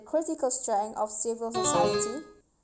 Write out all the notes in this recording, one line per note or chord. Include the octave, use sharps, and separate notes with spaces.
F#4
D4
F3
G#3
G#4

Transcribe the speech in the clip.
critical strength of civil society,